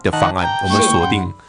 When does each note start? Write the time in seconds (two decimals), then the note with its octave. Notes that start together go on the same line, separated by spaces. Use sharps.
0.13 D#3 F#5 A5
0.42 G5 A#5
0.70 A3 A#3 E4 C#6
1.01 F#2 F#5 C6